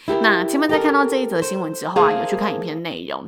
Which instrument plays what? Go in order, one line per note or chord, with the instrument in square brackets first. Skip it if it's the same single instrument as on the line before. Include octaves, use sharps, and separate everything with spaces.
[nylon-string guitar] E4 G4 A4 A#4
G4 A4 A#4
C5
A3 A#3 G#4 A#4 C5 F5